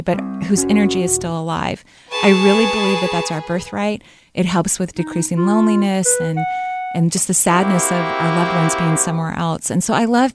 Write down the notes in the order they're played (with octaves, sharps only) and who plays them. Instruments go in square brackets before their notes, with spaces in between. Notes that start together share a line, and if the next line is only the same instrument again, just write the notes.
[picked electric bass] G3 C4
[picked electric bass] F#1 C#4 [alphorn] F#4
[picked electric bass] D#1
[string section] G#4 B4 [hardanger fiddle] A5 C#6
[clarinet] D#4
F4
B4
F#5
[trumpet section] A#3 C4 E4 F#4 G4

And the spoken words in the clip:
but whose energy is still alive. I really believe that that's our birthright. It helps with decreasing loneliness and and just the sadness of our loved ones being somewhere else. And so I love